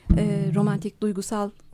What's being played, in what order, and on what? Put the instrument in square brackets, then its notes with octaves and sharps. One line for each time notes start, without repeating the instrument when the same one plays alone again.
[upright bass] D3 E3